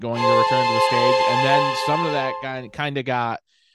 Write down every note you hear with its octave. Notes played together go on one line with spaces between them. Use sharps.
G#4 C5 A5 C6